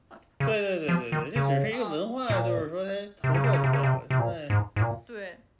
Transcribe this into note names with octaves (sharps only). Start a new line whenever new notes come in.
C#3
F3
D#3
C#3
A#2
C3
C#3
C3
C#3
C3
C#3
C3
C3
A#2
G#2
G#2
A#2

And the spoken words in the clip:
对对对对对，这只是一个文化，就是说它投射出来了。现在对